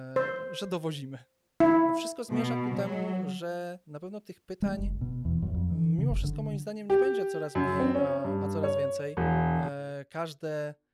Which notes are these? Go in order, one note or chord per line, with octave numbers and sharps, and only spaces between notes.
C5
E4
B2
F#3
G#3
F#1
B2
E2
F#2
F2
E3
C#3
F#1
D3
G4
F#2
C4
C#4
G2
C#5
E1